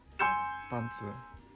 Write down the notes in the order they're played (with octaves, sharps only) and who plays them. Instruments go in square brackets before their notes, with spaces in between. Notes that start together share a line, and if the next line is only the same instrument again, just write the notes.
[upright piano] G#5 C6 E6 G6 C#7 E7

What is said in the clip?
パンツ